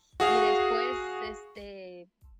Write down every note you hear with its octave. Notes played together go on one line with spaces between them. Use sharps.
F#4 G#4 F5